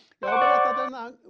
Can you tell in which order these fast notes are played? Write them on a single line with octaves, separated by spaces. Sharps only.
C5 F#5 D6 C#6 D5